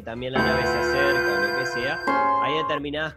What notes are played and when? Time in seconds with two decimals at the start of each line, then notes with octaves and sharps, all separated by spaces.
0.36 D2 A2 F4 B4 G6
2.07 C#4 C5 C6